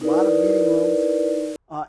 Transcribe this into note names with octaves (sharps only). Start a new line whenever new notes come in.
D#4 E4 A#4 B4 D5